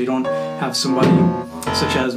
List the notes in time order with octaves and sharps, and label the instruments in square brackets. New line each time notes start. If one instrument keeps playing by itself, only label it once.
[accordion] D#3 [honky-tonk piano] C#5
[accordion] B2 F3
E2
[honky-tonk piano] F1 [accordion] A5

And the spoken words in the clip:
you don't have somebody such as